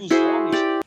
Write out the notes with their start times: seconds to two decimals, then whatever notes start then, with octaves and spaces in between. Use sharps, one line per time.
0.10 E4 F#4 G#4 C5
0.52 G4 D5